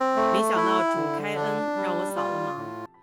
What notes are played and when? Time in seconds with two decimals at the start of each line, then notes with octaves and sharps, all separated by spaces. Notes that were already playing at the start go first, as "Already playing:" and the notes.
Already playing: C4
0.16 A3
0.56 E4
0.96 D3
1.36 D4
1.76 G3
2.16 F4
2.55 A2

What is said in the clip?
没想到主开恩让我扫了盲。